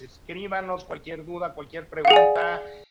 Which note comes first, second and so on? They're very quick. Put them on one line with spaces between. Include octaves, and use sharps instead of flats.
F5 F#5 G#4 G#5 D5